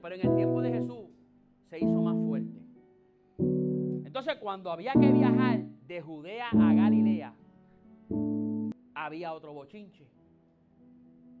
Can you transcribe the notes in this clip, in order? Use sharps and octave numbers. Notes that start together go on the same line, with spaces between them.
B2 B3 E4
E3 A3 E4
D3 F#3 B3
B2 A3 D4
A2 A3 D4
A2 A3 D4